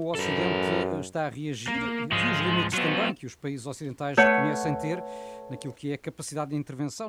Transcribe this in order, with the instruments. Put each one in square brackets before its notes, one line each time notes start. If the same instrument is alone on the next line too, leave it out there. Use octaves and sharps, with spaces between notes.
[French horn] F#2 [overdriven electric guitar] A4 B4
[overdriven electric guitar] A#3
[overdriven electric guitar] G#2 F3 [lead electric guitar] G#3
[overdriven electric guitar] F#3 B3 [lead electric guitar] C4 F4
[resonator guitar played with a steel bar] A3 B4 C#5 F#5